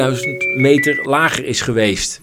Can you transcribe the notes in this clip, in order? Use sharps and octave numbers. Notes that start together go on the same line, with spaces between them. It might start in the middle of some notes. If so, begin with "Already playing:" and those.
Already playing: D4 F#4 C#5
C#7
D7
C#7
B6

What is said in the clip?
10.000 meter lager is geweest.